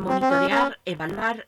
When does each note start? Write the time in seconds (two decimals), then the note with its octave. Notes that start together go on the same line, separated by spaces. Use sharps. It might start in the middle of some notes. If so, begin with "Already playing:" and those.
0.08 C4
0.21 C4
0.29 C#4
0.51 C#4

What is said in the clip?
monitorear, evaluar